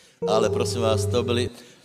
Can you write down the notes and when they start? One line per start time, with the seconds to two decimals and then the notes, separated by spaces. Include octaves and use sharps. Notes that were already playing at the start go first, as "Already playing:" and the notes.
0.22 F3 A#4
0.30 G#4
0.38 G4
0.46 G2 G#4
0.68 G2
0.93 G2
1.16 G2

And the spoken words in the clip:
Ale prosím vás, to byli...